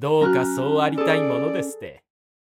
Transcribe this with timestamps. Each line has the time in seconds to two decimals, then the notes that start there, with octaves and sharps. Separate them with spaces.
0.21 F#3 C#4 F#4 A#5 F6 F#6
0.98 G#4 A4 D5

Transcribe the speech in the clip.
どうかそうありたいものですって。